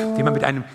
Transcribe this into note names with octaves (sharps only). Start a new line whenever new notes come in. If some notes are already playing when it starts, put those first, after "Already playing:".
Already playing: A3